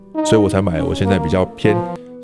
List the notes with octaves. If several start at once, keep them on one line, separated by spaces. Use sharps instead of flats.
D#4
C#4
A#3
F3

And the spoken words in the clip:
所以我才买我现在比较偏，